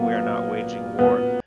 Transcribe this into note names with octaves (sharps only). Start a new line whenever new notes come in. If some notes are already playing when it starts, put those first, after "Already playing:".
Already playing: A#2 F#3 A#3 B3
B3